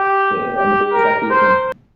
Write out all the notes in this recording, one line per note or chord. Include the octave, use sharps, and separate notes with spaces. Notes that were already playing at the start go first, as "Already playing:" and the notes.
Already playing: G4
G4
A#4
C5